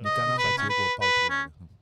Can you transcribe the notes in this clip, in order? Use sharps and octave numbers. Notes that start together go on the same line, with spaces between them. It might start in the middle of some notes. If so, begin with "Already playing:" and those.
D#5
B4
C#4
B4
B4
C#4